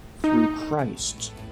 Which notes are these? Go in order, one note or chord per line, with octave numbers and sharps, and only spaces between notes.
D#4